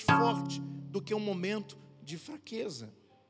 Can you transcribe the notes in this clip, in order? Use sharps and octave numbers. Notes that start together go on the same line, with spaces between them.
C#3 F3 C#4